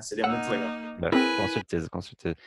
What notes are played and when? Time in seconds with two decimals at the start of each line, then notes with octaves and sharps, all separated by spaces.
0.24 A#3 D#4 F#5 E6
1.12 C4 E4 G#4 A#4 B4 G#5